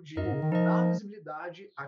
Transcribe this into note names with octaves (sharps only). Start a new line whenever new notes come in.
F#2 D#4 A#4 D#5
G#2
C#3
D#3
F3 D#4 A#4 D#5